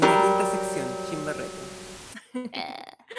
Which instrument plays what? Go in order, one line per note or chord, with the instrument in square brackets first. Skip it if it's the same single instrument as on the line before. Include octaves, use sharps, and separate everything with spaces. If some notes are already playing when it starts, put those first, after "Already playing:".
[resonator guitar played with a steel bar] F#3 G3 A#4